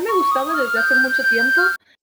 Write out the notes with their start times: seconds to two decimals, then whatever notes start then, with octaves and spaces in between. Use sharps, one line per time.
0.09 C#6
0.31 D#6
0.54 F6
0.77 G6
1.23 G6
1.58 F6